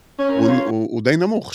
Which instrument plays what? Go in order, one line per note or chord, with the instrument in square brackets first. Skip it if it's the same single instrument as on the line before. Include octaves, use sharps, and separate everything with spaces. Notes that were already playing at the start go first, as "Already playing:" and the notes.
[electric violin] C#4 [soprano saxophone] C#5
[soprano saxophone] A#4
C#5
F4